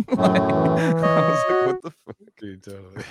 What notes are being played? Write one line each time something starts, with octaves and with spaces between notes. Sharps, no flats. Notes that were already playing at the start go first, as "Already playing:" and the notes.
F#2 A2 F#3
E3
C#5 D#5
F#4